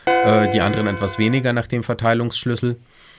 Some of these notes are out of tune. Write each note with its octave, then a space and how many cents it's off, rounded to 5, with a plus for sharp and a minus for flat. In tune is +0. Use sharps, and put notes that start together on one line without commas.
F4 -35 B4 +45 F#5 +0